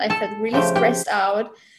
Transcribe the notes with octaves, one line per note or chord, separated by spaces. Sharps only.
A4 A5
C#3 F3 A3 G4 G5
G4 G5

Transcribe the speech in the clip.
I felt really stressed out